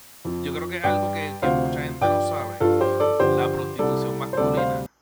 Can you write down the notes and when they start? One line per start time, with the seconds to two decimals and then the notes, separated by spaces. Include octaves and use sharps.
0.25 F2 F3
0.84 G2 G3 D5 G5
1.42 D2 C3 F3 C5 F5
2.01 G2 F3 D5 G5
2.60 G2 F3 F4 A4
2.81 G4 C5
3.00 A4 D5
3.20 G2 D3 F3 G4 C5
3.79 C2 C3 G3 A4 D5
4.33 C5
4.37 D2 C3 G3 A4 D5
4.57 C5 F5